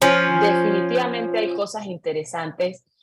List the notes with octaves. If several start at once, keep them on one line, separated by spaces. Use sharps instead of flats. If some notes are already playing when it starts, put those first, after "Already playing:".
F3 C#4